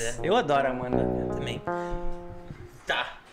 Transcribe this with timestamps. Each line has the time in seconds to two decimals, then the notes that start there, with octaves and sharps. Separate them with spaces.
0.19 A#2
0.56 B3
0.93 B1
1.30 G#3
1.67 F3